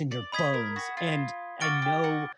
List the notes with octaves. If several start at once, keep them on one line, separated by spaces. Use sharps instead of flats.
D5
D#5 B5 D#6 G#6 B6
A#4
F#4
F4
F#4 D6 F6 A6 D7 G7
G4
F#4